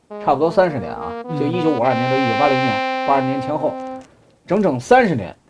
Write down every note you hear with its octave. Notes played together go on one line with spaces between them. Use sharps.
G#3
A3
A#3
A#3
B3
B3
C4
C4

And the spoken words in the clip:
差不多三十年啊，就嗯一九五二年到一九八零年，八二年前后，整整三十年。